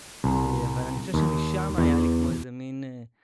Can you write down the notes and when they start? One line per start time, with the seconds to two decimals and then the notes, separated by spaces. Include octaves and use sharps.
0.24 C2
1.14 D#2
1.78 E2